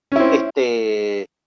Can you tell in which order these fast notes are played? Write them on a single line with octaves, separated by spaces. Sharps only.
C#4 E4 C4